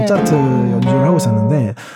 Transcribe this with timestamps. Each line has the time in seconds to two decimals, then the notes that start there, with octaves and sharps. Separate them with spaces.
0.15 D3 F3 G#3 A3 C4
0.33 D#2 A5
0.86 F#3 G#3 G#4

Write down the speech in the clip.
모차르트 음. 연주를 하고 있었는데